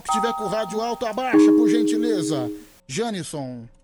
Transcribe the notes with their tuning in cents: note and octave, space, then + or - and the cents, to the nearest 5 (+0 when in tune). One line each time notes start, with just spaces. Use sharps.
G5 +0 A#5 +0 D#6 +25
D#4 +0 G#4 -10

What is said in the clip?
que tiver com o rádio alto, abaixa, por gentileza. Janisson.